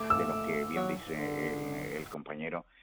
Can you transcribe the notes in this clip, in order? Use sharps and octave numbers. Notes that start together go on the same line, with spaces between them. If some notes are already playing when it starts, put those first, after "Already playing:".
Already playing: A3 D6
E6
F#3
D3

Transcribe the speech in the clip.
de lo que bien dice el, compañero,